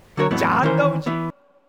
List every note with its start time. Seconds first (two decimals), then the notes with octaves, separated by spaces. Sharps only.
0.17 D3 F#3 F#4 A#4 C#5
0.31 F2 A2 E3 F#3 B3
0.63 D#3 E3 C#4 A#4 C5
1.06 E3 B3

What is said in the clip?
જાદવજી.